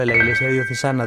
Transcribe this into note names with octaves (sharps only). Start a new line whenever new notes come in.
B6
C#7
G6